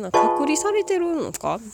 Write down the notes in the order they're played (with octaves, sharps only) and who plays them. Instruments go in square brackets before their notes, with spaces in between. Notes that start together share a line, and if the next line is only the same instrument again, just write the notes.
[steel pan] F4 G#4 B4 [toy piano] D#5 A5 C#6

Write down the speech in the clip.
なんか隔離されてるのか？